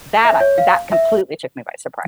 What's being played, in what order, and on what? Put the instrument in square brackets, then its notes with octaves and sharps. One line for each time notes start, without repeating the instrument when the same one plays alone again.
[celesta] E5
C#5
F5
E5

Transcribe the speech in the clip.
That that completely took me by surprise.